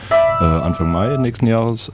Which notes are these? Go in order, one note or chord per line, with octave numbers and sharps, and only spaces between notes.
D5 E5 B5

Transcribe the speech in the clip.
äh, Anfang Mai nächsten Jahres.